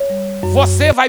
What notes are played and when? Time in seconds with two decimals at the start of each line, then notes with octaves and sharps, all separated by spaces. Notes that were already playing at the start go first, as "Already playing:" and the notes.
Already playing: C#5
0.10 G3
0.43 F#2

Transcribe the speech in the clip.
Você vai